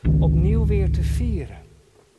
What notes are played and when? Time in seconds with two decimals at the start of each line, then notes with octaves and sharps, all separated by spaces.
0.05 G#1 C#2 D#3